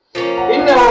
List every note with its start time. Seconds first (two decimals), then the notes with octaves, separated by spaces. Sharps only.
0.15 F3 A#3 C#4
0.37 F#5 A#5
0.60 F5 G#5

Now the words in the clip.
İnnehu